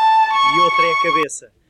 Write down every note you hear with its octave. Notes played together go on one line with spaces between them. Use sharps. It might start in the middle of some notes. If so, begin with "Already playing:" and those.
Already playing: A5
C#6
C#6